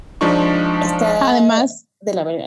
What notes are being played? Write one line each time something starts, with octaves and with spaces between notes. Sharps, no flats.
F3 G#3 D4 D#4 C#6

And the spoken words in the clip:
está Además, de la verga.